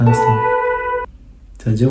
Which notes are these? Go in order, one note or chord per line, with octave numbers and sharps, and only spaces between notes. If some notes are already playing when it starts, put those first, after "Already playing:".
F#4 A4 B4 A5